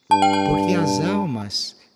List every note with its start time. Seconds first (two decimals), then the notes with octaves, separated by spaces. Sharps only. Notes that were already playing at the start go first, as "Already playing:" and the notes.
0.11 G2 A5
0.22 G5
0.33 A5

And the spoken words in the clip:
porque as almas